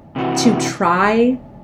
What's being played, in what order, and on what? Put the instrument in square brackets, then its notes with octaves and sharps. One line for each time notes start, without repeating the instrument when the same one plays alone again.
[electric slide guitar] C3 E3 F#4